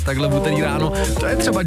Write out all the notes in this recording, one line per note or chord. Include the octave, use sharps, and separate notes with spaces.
G3 D#5
D5
D2 A#4
C5
A2 D5
G3 A#4
A2 A#4
A2 A#4
F2 F4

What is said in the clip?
takhle v úterý ráno, to je třeba